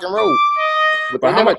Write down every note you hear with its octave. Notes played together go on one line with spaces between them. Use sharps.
D6
D#5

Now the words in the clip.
and roll. But, but how much?